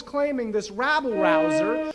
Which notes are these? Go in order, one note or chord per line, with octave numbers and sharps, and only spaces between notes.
D#4 D#5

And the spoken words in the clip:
claiming this rabble rouser,